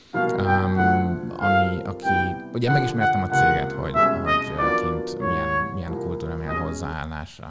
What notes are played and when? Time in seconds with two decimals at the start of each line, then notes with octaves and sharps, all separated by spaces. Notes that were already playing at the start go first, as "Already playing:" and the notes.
0.14 C2 B2 F#3 A#3 F5
0.46 G5
0.77 D2 D3 F3 A3 F#5
1.41 D#3 G3 C4 F4 A4 F5
2.04 C3 E3 G3 B3 G5
2.68 D#2 D3 F3 F#5
3.00 F#5
3.31 C#2 C3 F3 A#3 F#5
3.95 C2 B2 G#3 C#4 E5
4.27 D#5
4.58 D#3 F#3 B3 D4 F4 D5
5.22 G#2 E3 G3 C#5
5.86 C2 C3 F3 A#3
6.49 B2 G#3 C#4 D#5